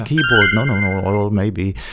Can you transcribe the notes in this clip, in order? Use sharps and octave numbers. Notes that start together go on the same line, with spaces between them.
G6
F6
G6
F#6
C7